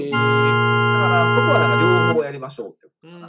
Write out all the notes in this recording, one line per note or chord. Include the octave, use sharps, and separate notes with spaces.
A#2 G#4 C6 F6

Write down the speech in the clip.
ええー。だからそこはなんか両方やりましょうってことうかな。